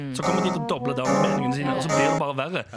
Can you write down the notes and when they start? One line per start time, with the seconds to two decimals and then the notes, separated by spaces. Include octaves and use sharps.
0.22 C2 C3 D#3 F#3 G#3
0.50 A#3
0.78 B3
1.05 D#2 C#3 E3 G3 C4
1.33 B3
1.61 C4
1.88 D#3 G#3 C4 C#4 D#4